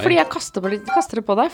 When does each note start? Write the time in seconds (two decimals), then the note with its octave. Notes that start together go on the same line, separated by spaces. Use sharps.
0.18 F#4 A#4 C5 F5
0.33 E6
0.64 C6 G6
0.88 G5 C#6 F6